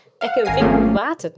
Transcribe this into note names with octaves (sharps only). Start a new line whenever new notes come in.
F5 F#5
G#1 A#4 G#5 A#6 C7 D#7
F3 A3 A#3 C4 C#4 G#4